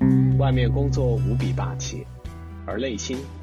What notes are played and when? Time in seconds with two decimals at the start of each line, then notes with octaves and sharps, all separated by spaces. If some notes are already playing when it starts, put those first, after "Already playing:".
0.01 C2 C3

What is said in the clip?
外面工作无比霸气，而内心